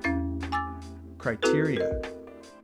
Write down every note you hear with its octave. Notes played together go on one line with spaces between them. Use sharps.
E2 C#4 E4 A6
G#5 D6 E6 A6
C4 E4 F#4 A4 B4
A#4 D#5